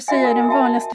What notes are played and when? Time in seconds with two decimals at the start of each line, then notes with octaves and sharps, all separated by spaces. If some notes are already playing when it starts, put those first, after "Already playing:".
0.08 F#4 D#5 E5 G#5
0.24 A#4 A#5
0.49 F#4 E5 A5